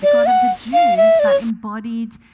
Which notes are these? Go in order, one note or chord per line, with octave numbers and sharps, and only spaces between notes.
D5
F#5
F5
E5
D5
C#5